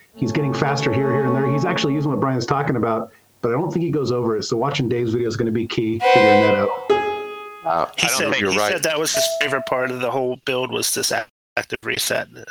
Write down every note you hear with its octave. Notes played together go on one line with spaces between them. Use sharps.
A3 C#4
B4 C5 F#5
G#4
E5